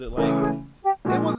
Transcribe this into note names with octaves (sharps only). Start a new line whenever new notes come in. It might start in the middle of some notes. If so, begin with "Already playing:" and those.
C#3 E3 A3 C#4 A#4
G#4
G4
A#2 F3 G#3 F#4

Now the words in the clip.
it like Um, it was